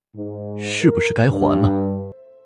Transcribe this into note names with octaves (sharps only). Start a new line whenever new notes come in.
G#2
A#4
G2